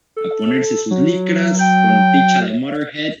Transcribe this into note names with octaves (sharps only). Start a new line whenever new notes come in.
A4
F#3
G5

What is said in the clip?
a ponerse sus licras con ticha de Motorhead.